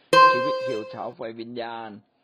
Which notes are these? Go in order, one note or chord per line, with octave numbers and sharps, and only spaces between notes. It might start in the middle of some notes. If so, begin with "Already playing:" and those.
C5